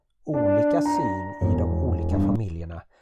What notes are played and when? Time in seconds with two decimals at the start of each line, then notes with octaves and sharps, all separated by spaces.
0.34 D4
0.85 A#5
1.41 E1
2.11 G2